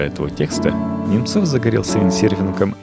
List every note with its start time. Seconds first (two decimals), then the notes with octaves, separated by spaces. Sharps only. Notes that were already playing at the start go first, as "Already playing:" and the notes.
Already playing: F#2 D3 G3 B3
0.51 F#2 D3 A3 E4
1.87 G2 F#3 C#4 E4 A4